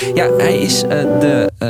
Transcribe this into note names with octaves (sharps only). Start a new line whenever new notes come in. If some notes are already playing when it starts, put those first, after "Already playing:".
Already playing: B2 G4
B4
G3
G4
B3
D4